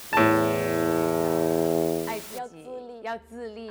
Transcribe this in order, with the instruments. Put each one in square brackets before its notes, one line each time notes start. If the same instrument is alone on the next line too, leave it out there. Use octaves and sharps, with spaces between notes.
[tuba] E2 [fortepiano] A2 A5